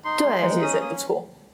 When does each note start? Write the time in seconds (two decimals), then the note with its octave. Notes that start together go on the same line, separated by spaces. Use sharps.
0.05 D#4 C6
0.24 G#3
0.43 D#4
0.62 C#4 D#6
0.81 A#3 D#6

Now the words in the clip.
对，而且也不错。